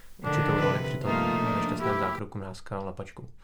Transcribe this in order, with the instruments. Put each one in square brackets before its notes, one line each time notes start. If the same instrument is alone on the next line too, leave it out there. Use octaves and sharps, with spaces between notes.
[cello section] D3 D#3 F3 [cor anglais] D4
[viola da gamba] C3 B4
[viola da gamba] F3 A3 A#3 [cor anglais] D#4 [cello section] F4
[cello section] D4
[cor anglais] E4 [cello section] G4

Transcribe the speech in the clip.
určitou roli při tom nešťastném zákroku Mrázka Lapačku.